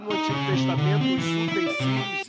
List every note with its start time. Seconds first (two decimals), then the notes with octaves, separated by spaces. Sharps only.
0.10 D#4
0.29 C#3
0.53 C3
0.77 D3
1.01 C4
1.18 E3
1.48 E4
1.67 D5
1.80 C3
1.97 G4